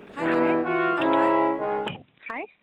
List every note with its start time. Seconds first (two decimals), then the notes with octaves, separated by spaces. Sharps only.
0.19 G2 B2 E3
0.64 E3 F4 F#4
0.98 G#2 C#3 C#4 E4
1.57 C#2 D#3 G#3